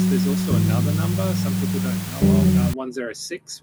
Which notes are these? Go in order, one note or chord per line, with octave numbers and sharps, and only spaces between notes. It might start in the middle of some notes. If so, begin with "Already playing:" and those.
Already playing: G#2 F#3
G#2 E3
F2 D3 F3 G3
F#3